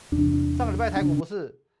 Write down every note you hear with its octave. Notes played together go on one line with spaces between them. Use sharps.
E2 C3 D4
C#3 D4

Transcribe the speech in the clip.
上个礼拜台股不是